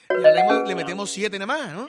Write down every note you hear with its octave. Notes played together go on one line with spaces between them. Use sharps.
F#4 B4 C#5
D#5
F#5
C#4 G#4 B4 G#5